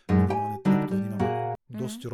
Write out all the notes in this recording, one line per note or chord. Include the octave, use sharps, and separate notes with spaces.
F#2 A2 G#3 D#4
G4 G5 G#5
D3 G3 D4 D#4 F#4
G3
A#2 A#3 F#4 G#4 F#5